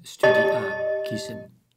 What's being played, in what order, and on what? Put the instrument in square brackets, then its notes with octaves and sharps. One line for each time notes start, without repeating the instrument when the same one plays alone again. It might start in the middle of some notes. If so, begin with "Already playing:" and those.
[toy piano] G4 D#5 A5